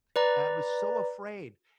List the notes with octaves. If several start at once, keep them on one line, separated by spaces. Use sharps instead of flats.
B4 D5 A#5